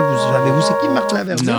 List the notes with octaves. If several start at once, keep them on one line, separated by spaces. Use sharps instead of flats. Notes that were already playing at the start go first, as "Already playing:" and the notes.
Already playing: A#4 C#5
G#3
A#2
G#3
A#2
G#3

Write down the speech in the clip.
Vous savez-vous, c'est qui Marthe Laverdière?